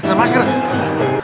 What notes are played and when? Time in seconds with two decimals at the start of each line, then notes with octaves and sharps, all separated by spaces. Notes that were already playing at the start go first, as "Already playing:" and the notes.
0.03 E3 G3 D4 D#4 F#4
0.16 F2 B2 D3 E3 D4 B4
0.45 C4 G#5
0.70 G2 D#3 F3 D#4 F#4 F#5
1.00 C3 C4 D#4 G#4 D5 G#5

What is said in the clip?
Ze mag er